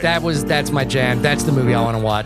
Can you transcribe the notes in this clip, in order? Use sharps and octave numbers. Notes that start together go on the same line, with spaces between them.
A#2
G3 A#3 D4 A4
A#2
G3 A#3 D4 A4
A#2
G3 A#3 D4 A4